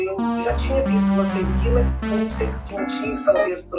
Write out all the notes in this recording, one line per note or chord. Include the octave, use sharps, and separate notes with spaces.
A#3
C#2
G3
F#3
C2
A3
C2
B3 C4 D4
E6
G#4 D#5 G#5 A#6